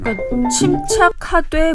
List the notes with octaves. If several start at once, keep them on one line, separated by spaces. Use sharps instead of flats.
C7
C5
B3
A5
D3
G5
A4